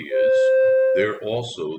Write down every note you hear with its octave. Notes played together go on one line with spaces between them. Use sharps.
C5